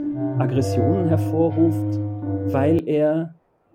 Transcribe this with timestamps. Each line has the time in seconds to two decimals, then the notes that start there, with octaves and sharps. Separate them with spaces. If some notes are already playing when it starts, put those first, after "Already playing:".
Already playing: D4
0.13 C3
0.34 A#2
0.55 G2
0.97 G#2
1.38 G#2
2.21 G2 D4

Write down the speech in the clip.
Aggressionen hervorruft, weil er